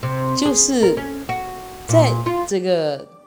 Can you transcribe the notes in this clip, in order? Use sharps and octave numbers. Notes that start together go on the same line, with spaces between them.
C3
G#4
A#4
C#4
F#4
A#2
F4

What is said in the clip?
就是在这个